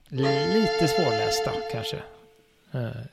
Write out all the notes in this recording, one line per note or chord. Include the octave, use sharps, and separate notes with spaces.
A4 F5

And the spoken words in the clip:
lite svårlästa kanske. Eh,